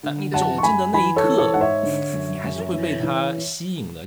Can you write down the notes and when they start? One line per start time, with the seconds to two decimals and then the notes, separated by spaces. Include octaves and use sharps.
0.03 D3
0.34 F#2 F#5 A5
0.58 C#6
0.63 F#2 G#5 B5
0.94 E3 G#5 B5
1.16 A4 C#5
1.24 E3
1.38 A4 C#5
1.54 G#2 F#5
1.61 C#5 E5
1.84 D3
2.13 F#2
2.44 F#2
2.73 E3
3.03 E3